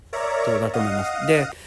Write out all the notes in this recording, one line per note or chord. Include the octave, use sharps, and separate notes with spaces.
A#4 C#5 D5 E5 A#5
D#5 F5 F#5 D#6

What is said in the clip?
とだと思います。で